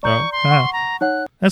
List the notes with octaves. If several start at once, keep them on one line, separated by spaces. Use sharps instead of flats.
D5 A#5 C#6 G6
C6
F#5 C#6
A#5
D#4 C#5 F#5 F#6